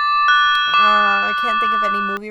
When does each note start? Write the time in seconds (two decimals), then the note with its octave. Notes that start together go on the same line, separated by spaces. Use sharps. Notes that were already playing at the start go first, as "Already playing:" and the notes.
Already playing: D6 A6
0.28 F#6
0.74 D6